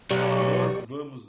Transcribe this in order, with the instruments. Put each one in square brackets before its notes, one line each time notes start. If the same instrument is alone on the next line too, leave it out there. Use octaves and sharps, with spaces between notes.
[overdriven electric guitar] B1 [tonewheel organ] G4 D5 C#6